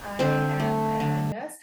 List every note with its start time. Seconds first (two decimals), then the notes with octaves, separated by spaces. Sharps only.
0.19 D3 C4 C5
0.60 A3
1.00 D3